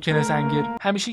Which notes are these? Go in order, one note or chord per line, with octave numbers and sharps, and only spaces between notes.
A3 A#4
A#3